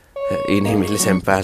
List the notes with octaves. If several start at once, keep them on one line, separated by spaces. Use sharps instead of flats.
C#5
A#3 D#4 G#4
C#6
F#3 D4